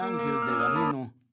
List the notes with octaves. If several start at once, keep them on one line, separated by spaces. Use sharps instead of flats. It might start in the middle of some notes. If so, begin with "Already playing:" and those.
Already playing: A#3 D6 E6
A#3
F6
C#4 E6
D#6 F6
A#3 A5 B5